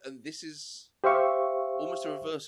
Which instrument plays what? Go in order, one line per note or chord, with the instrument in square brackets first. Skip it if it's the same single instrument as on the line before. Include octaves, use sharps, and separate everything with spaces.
[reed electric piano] G4 C5 E5 F5 C#6